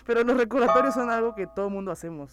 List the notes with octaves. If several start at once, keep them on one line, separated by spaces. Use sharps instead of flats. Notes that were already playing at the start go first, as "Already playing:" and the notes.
E5 G#5 C#6 D#6